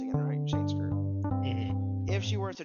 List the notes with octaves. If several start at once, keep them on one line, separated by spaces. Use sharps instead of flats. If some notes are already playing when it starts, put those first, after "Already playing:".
Already playing: C4
D3
G2 D4
G2
D4
G2 C4
G2
G#2